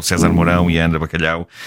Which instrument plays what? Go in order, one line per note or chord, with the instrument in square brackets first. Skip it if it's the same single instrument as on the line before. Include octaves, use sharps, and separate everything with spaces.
[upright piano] E1 D#2 C#3 E3 G#3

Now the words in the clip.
César Mourão e a Ana Bacalhau